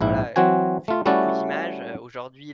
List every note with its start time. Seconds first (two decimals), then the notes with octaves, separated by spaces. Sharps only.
0.01 A#1 G#2 E4
0.36 E3 F#3 C4 F#4 G#5
0.88 A3 F4
1.06 G3 A3 C#4 E4 F#4 D5